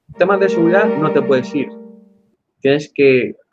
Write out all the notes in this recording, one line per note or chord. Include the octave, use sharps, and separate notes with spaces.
G3 A3 A#4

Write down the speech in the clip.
temas de seguridad no te puedes ir. tienes que